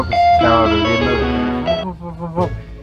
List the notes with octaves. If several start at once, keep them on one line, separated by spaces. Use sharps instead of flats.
F5
E4
E4
C#5
G#4
B2
E5